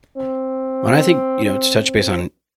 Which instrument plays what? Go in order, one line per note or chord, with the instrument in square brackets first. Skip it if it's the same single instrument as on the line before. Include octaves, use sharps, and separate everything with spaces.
[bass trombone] C4
C4
C4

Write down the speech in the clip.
Well, I think you know to touch base on